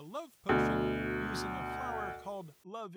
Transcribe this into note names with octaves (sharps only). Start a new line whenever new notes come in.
D2 B2